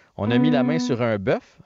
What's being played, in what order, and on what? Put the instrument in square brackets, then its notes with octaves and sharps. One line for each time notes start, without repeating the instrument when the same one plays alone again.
[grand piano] B3